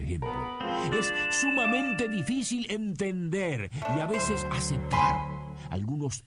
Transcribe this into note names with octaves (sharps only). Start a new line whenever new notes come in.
B3 A#4 B5
F3 G#3 A#3 C4
D4 D5 E7
F5 D6
A3 D4
D2 F#3 C5
G#5 B5 C6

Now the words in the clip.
ejemplo. Es sumamente difícil entender y a veces aceptar algunos